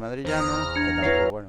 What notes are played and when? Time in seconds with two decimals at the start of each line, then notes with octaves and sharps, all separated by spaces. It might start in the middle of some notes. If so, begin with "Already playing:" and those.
0.25 E2 C5 A#5 F6
0.40 D#6
0.76 D4 G#6 C#7
1.02 E3 F#3 C#5 E5 G#6 C7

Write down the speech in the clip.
Madrillano, que tampoco, bueno,